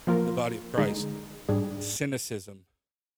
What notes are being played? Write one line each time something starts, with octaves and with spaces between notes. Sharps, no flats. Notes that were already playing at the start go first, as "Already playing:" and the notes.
F3 A#3 F4 A#4
D3 G#3 D#4 G#4
G#2 G3 D4 G#4